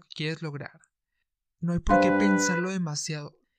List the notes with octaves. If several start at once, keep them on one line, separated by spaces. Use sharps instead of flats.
G2 B4 C5 F5 C6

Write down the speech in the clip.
que quieres lograr. No hay por qué pensarlo demasiado.